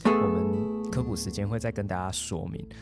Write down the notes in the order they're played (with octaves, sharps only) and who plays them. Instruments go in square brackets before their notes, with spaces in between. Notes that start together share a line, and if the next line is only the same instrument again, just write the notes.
[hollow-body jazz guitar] A3 B3 G#4 A4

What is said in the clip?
我们科普时间会再跟大家说明。